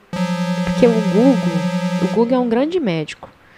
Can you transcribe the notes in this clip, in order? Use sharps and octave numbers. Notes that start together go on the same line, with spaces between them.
F3 F#3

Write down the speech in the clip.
Porque o Google, o Google é um grande médico.